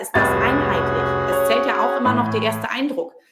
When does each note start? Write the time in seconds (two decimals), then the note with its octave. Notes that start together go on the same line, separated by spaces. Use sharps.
0.14 F1 C2 C#4 F#4 G#4 A6
1.32 C#5
2.05 A2 E3